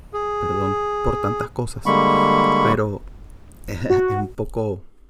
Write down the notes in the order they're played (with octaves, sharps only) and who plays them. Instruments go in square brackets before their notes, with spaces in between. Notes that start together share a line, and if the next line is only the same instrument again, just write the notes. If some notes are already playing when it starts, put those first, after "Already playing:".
[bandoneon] G#4
D3 G3 G#3 A#3 B5 C#6
[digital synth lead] F#4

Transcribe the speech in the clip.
Perdón por tantas cosas. Pero es un poco